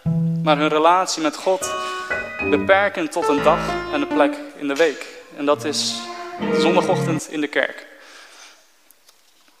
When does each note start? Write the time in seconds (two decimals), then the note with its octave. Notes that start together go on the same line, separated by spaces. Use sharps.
0.06 E3
1.62 F#4 D#5 D#6 F#6
2.10 D#5 D#6 F#6 B6 D#7
2.39 G2 B5 D#7
3.22 A4
3.38 A1
3.68 F4
4.11 D4
5.51 A#2
5.91 F4
6.38 E3 F#3 G#3 D#4 A#4
6.87 C#3 F3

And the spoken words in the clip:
maar hun relatie met God beperken tot een dag en een plek in de week. En dat is de zondagochtend in de kerk.